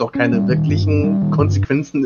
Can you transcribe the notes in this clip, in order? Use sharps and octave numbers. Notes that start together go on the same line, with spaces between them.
C#4
G3
D#3
G2
C#4
G3
D#3
G2